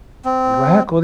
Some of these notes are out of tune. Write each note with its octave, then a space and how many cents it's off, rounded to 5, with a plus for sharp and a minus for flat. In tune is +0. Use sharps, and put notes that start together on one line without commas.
C4 -15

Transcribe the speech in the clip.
El Raja